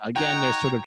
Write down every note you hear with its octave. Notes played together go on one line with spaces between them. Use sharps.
D#4 F#4 C#5 D#5 G5 A#5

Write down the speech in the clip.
again, they're sort of